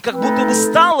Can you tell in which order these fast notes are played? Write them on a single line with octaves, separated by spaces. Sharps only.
C4 B4 A3 D#4 A4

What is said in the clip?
как будто бы стал